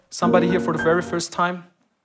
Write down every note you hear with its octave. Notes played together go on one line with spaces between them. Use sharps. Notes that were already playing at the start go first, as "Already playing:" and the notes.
A#2 F#3 A#3 C#4 F#6
F#6
G6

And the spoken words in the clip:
Somebody here for the very first time?